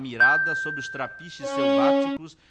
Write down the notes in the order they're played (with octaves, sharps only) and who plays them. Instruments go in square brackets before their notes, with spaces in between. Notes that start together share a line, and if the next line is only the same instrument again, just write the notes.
[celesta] G6
[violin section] C#4